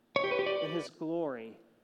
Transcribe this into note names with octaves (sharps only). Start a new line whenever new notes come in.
C#5
G4
B4
G4
D5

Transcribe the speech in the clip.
and his glory